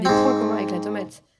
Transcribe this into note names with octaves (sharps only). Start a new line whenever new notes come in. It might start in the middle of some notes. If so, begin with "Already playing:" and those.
G#2 C4